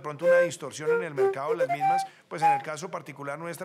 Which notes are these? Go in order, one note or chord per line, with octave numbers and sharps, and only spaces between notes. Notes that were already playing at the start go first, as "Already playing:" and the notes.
C5
A#4
G4
A#4
C5
F5
G5
G#5